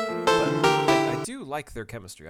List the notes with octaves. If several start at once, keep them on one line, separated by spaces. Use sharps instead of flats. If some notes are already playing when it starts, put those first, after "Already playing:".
Already playing: A3 A#3 E5
F3
E3 A4 C5
D3
E3
D3 G4 A#4
E4 G4